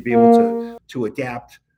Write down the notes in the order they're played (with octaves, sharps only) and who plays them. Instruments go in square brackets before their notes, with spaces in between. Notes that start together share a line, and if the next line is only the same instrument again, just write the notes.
[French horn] A#3